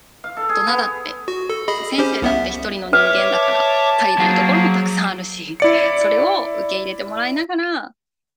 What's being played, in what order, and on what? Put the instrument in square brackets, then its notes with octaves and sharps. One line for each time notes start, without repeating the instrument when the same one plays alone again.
[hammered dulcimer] F5
A4
G#4
B3
[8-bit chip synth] F#4
A4
G#4 D#5 B5
C#4 G4 C5
C2 B3 E5
[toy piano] B4 [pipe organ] C#5 E5 D6
[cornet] A5
[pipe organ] F3 A#3 G#4 [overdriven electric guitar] F#3
[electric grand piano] E4 D5 C#7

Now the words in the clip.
大人だって、先生だって一人の人間だから足りないところもたくさんあるし、それを受け入れてもらいながら、